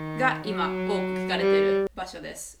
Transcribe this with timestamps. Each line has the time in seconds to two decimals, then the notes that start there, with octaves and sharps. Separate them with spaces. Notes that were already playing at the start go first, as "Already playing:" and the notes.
Already playing: D#3
0.46 F#3
1.40 G3